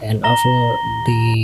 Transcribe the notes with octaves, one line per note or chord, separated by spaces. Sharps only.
A#5 A#6 G7